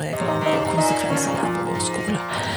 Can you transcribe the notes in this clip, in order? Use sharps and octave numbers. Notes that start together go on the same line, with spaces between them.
C3 D#5
C#5
D#4 D#5
D#3 D#4 D#5
C#3
C3
A#2 D#4 D#5
F3 C#4 C#5
D#3
C#3
C3
A#2 F3 F4
A#2
G#2
A#2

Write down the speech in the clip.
regler og konsekvenser være på vår skole.